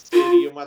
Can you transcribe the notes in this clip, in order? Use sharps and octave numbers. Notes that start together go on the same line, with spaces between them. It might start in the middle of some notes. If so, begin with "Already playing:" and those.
F4